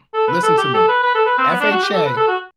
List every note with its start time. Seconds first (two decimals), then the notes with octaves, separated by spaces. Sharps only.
0.14 A4
0.28 B4
0.43 A4
0.58 G4
0.74 A4
0.88 B4
1.03 B4
1.15 A4
1.26 B4
1.38 C4
1.49 B3
1.60 D4
1.71 F#4
1.83 G4
1.94 A4
2.06 B4
2.17 A4
2.28 F#4